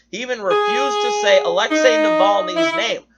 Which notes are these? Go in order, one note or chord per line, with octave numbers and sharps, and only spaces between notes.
G#4
D#4
E4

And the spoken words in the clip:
He even refused to say Alexei Navalny's name.